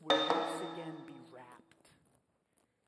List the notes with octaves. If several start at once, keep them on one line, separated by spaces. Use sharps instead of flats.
D#3 C#5
E3